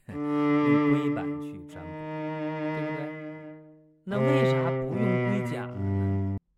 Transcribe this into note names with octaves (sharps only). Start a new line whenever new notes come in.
D3
D#3
C3
B2
G2